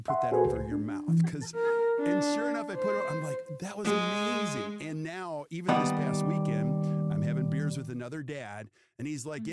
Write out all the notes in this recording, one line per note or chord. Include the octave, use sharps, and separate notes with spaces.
E5 F#5 C6
F#4 G#4 A4 B4 C5 G#5
C#2
D4
E3
A#4
D4
C5
G#3
D#2 G3 B3 D#5 F#5